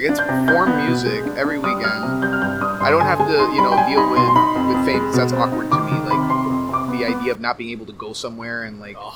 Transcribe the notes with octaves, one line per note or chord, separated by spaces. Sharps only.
D4
G6
C3
C2 G6
B3
B2
G#3
D4
D4
G3 D#6
G3 F6
C3
G3 G6
F6
G2 G6
G2 D#6
G2 C6
D3 G#5
G#3 G#5
D#4 C6
G3 B5
G5
G3 G#5
D#4 B5
B2 C6
C6
D#4 B5
F2
F2
G#3
B2
C4
D#4
D#3 D6
D#3
C3 B5
C3 C6
F2
C3 D6
B3
B3